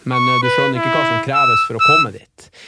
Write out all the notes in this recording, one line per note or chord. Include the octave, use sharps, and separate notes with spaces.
C#6
B4
E4
E6
E6